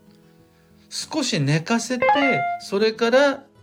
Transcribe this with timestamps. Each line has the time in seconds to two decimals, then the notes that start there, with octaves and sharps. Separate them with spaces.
2.02 C5
2.09 G#5
2.15 D5
2.22 F5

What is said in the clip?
少し寝かせて、それから